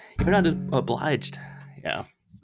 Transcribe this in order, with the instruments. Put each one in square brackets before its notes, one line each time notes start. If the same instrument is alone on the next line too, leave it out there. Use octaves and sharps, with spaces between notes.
[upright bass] C#3 F#3